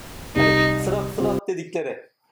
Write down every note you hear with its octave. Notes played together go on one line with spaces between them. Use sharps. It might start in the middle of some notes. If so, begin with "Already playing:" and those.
C2 C3 G3 D#4
C3 G3 C4 F4